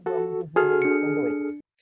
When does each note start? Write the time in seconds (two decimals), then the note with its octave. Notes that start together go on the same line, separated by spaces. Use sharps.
0.06 F#4 A4
0.56 F#4 G#4 A4 F6
0.82 D4 C#7